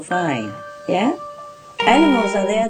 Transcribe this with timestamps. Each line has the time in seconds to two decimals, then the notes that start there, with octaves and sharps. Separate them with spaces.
0.11 D5 G6
1.80 G3 A#4 A#5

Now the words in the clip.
fine. Yeah? Animals are there